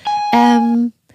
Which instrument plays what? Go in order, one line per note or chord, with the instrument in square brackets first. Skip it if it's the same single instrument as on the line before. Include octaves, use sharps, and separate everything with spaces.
[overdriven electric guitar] G#5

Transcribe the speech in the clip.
Ähm,